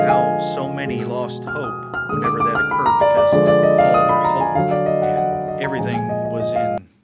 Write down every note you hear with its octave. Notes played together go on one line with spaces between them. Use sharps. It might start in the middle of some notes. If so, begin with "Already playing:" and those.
Already playing: D3 F3 G#3 D#5 F5
G#5
B2 G#3
F6
D#6
F6
D3 G#3 D#6
D6
D6
F6
B5
A#5
D5
D5
D3 F3 G#3 D5
D5
D#5
F5
D#6
B5
A#5
G#5
D3 F#3 F5
D5
D#5
F#5
F#5
D#5
D#5
A#5
A#2 F3 G#3 G#5
G#5
D#5
D#5
D#5
F5